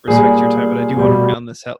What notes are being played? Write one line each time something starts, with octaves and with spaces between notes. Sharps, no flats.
A#2 G3 G#4
B2 G3